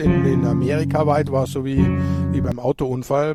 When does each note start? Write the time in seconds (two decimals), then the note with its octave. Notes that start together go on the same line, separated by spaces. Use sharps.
0.06 F#2 C#3 F3
1.77 F2 C#3 F#3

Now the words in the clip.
In, in Amerika weit war es so wie, wie beim Autounfall.